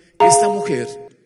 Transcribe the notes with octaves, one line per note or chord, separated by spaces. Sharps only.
G#4 F5 A#5